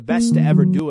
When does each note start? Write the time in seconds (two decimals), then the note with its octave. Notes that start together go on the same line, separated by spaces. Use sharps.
0.10 A#3
0.32 D#3
0.52 F#3